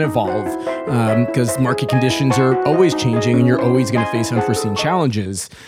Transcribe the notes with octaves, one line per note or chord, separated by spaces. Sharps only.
D#4
F#4 C5 F#5
E4
C5 E5 C6
A4
C#5 E5
E4
C5 E5
G#4
D#5 G#5
E4
C5 F#5 A5 C#6
F#4
C5 D#5
D#4
G#4 D#5
C#4
E4
C5
C5
D#5 G#5 C6
E4
G#4 C5 F#5 A5
A4
D#5 A5 C#6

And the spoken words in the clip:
evolve, because um, market conditions are always changing, and you're always going to face unforeseen challenges.